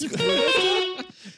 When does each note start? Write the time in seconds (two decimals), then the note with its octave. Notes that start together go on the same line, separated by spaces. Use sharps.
0.20 A#4
0.29 C#5
0.38 A#4
0.47 C5
0.57 F#4